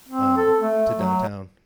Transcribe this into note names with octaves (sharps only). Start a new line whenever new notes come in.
C4
A4
A3
F#3